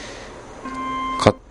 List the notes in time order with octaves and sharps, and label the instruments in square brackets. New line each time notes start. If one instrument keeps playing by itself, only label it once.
[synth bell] C4 [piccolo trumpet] C6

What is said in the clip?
買っ